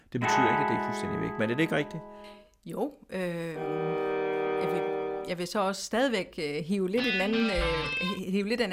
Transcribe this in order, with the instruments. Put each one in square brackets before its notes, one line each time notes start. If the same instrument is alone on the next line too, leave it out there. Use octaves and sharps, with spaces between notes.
[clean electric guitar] G#3 E4 F#4 G#4 A4
[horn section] D#3 G3 B3
[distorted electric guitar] B3
G3
D3
C5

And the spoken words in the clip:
Det betyder ikke, at det er fuldstændig væk. Men er det ikke rigtigt? Jo, øh, jeg, vil, jeg vil så også stadigvæk øh, hive lidt i den anden, øh, hive lidt en